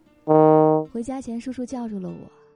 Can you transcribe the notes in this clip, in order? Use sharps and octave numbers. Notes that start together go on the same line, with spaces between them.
D#3